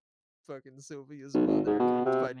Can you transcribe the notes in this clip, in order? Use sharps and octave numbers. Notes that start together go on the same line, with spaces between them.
B1
G#1
G#2
B2
C3